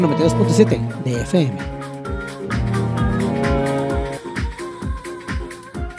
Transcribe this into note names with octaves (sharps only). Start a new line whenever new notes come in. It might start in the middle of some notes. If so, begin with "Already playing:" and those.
Already playing: A2 E3 A3 E4 A#4
A#2
C#3
E2 A#2 E3 G3 A#3
C#3